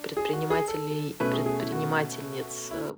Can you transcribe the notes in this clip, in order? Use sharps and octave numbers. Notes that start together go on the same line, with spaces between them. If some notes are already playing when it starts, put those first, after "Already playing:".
Already playing: D4
G#4
F#4
G#4
A4
B2 A3 C#4 B4
G#4
G#4
E4
F#4
E4